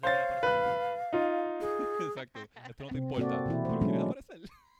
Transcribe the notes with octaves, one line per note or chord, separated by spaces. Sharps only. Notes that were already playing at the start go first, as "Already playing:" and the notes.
C5 C#5 F5 A6
B4 F#6
D#4 F4
G#4
C3 C4
A#3 C4 F#4 A4 D5
B2 E3 E4
A3 C5
F#3 G#3 A#3 C#4 D4